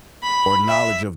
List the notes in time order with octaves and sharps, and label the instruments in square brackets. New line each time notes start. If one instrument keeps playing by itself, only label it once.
[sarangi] B5
E5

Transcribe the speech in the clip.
or knowledge of